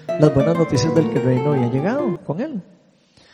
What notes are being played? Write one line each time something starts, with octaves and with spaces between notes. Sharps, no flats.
F3 E5
C#3 D#5
A3 D5
C4 C5
F#3 B4
A#2
A3 A#4
C4 A#4
F#3
A4
A#2 G4
G#4
A3
C#4 G4
E3
F4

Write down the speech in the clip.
las buenas noticias del que el reino había llegado con él.